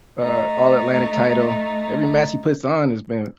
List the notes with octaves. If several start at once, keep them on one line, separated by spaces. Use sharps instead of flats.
A3 D#4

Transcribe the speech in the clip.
uh, All Atlantic title. Every match he puts on has been.